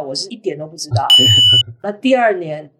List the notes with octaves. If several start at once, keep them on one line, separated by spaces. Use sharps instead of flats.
F#7